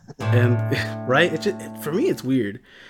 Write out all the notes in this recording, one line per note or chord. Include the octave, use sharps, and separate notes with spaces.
A2 C4 D4